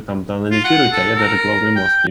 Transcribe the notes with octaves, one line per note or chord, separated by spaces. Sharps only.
F4
F#5
A4
A#4
G5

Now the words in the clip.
там анализируете, а я даже головной мозг не